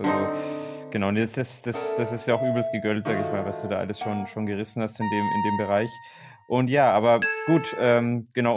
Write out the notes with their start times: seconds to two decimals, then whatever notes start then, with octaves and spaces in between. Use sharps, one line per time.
0.04 D3 C4 D#4
1.74 A3 B3 C#4 A4 A#4 D5
2.32 E5
3.05 D#3 F#3 G#3 A3 F4 F#4
4.01 A#3 F#5
5.01 A#5
7.22 A4 G#6 E7